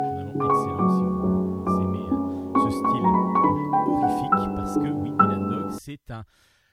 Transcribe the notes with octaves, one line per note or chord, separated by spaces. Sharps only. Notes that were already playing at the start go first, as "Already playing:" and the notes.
Already playing: C#3 F#5
C#3
D6
C#6
F#3 D6
F#2
F#2 D6
C#4
C#4 C#6
C#6
F#3 A#5
B5
C#6
D3 B5
G5
D4
F#5
G2 E6
D3
G2 E6